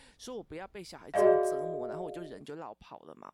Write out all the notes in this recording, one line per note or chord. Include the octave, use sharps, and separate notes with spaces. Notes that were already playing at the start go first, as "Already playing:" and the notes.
F#4 G#4 D5 D#5 F5